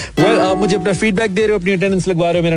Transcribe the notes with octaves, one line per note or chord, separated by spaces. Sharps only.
F#3 D#4 G#4 E5